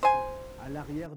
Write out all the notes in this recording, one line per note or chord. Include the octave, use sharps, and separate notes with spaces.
C5 G#5